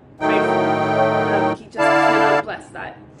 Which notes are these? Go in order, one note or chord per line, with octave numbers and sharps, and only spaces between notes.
A2 D#3 F#3 A3 D#4 G5
D3 E4 D5 F5 A5